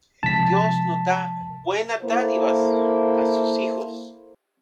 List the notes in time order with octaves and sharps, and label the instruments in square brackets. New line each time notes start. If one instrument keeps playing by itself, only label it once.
[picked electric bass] C3 F3 G#3 [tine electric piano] A5 B6
[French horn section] A#3 E4 A4 A#4 C5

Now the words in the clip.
Dios nos da buenas dádivas a sus hijos.